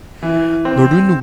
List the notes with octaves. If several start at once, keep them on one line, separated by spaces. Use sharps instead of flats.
E3
C4